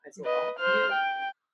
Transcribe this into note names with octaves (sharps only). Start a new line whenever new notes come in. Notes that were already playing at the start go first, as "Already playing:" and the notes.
B4 D#5
C5 F6
G5